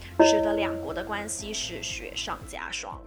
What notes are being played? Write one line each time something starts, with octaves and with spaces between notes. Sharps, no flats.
E4 C#5 D#5